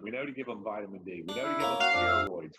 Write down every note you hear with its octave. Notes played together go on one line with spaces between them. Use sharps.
D4
E4
A#3 C#4 A#4
F#4 F5
F2 D4
E5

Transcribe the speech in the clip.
We know to give them vitamin D. We know to give them steroids.